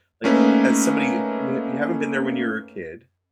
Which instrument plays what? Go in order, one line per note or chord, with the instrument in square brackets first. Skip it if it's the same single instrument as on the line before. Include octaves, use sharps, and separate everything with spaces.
[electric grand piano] A3 A#3 C#4 D#4 B4